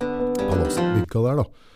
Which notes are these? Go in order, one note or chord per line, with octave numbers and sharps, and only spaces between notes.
D3 B3
B3
C#3 G3
D3
G3
D#3
F2 F3 F4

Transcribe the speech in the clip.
palassbygga der da,